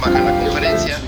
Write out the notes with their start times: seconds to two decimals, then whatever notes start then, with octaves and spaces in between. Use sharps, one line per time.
0.05 G2 F3 C4 F4
0.15 G4
0.25 F5
0.65 D3 F3 A3 E5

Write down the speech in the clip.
bajan la conferencia